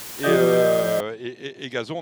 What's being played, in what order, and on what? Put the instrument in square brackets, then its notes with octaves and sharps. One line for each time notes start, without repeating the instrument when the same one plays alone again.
[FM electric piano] F3 F4 G4 D5 D#5 G6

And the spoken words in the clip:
et, euh, et, et, et, Gazon.